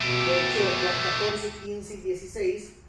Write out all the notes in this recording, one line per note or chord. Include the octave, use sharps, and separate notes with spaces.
B2 A3 G4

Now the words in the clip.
De hecho, Juan 14, 15 y 16